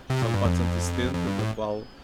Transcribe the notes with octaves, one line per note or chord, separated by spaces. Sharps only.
C3
A#2
G2
F2
F2
G2
A2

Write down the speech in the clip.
são 470, da qual